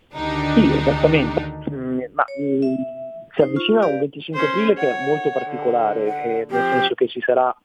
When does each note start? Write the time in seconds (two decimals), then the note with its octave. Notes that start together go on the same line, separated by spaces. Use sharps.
0.14 D2 D3 D#3 D4 D#4 G4
2.28 C#5
2.62 E5
3.38 D#4 C5
3.56 F4 C#6
3.82 G4 B4 D5 F5
4.34 C#4 C5 C6
4.78 C#5 F#5
5.47 D3
6.06 F#5
6.50 F3 C4 G4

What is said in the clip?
Sì, esattamente. Mm, ma, mm, si avvicina un 25 aprile che è molto particolare, eh, nel senso che ci sarà